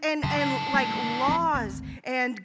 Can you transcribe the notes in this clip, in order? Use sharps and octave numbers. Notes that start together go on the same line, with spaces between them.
F2 C#3 F#3
E3 D4
G3 A3 A#3
A1 F3 C4
G#1 D2 C4